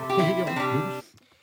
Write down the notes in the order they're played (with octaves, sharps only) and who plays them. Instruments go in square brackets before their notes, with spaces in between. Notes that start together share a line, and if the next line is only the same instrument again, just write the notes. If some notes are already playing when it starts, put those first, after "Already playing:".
Already playing: [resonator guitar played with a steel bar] C3 A3
G4
E4
C4
C3 G3 D4